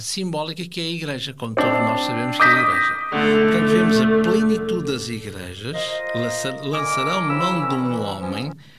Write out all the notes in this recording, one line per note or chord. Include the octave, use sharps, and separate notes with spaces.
C4 D4
D6 D#6 G6 A#6 B6
E1 D3 A3 C#4 A4
F4 A#4 C5 D#5
A#2 D3 A#4 D#5 G#5 D6
C#3 C4 E4 B5 E6
D#3 F3 C4 C#4
A#2 E3
F3 B3 C#4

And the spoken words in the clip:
Simbólica, que é a Igreja, como todos nós sabemos que é a Igreja. Portanto, vemos a plenitude das igrejas lançarão mão de um homem